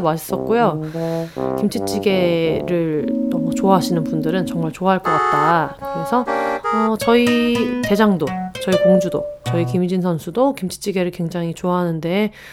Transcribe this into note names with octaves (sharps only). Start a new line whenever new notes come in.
C2
D#3
E3
C2
G2
G1
D2
A#3 C4 D#4 C#5
F#4 G#4 A4
C#4
C#4
A#3 C#4 D4 G4
G#4 A#4
C#5
D#4
B3
D#5
F#3
C5
D5
B2